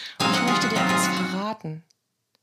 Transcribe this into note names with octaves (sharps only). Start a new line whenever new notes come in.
F#3 C4 D#4 F5 G#5
D#5 F#5
F4 G#4
F#4
F#3 C4 D#4 F4
F4 G#4
F#4
F#4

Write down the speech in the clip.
Und ich möchte dir etwas verraten.